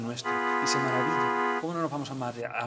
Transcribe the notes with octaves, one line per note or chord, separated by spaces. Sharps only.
B3 F4 G#4 B5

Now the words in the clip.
nuestro. Y se maravilla. ¿Cómo no nos vamos a